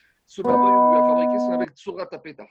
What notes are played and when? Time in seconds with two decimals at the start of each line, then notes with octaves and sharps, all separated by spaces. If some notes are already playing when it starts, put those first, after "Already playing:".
0.44 B3 D#4